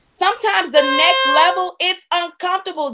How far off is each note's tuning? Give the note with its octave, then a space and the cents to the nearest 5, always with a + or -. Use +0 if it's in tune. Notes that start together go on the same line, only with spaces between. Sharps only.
C5 +20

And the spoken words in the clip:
Sometimes the next level, it's uncomfortable.